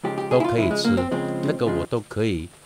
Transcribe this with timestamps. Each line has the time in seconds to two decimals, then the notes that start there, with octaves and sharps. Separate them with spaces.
0.04 C#2 C#3 F3 G#3 G4
0.18 G4
0.31 G#4
0.40 E4
0.44 F4
0.57 C#2 C#3 F3 G#3 E4
0.71 G#3
0.85 A#3
0.97 C4
1.11 C#2 C#3 F3 G#3 C4
1.66 C#3 F3 G#3